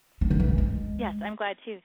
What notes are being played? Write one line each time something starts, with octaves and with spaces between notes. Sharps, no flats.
G#3
D3
E3
A#3
G#3